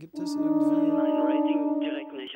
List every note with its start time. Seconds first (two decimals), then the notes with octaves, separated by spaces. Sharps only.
0.15 D4 D#4